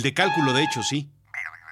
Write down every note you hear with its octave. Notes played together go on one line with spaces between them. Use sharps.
G#5 A5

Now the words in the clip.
de cálculo, de hecho, sí.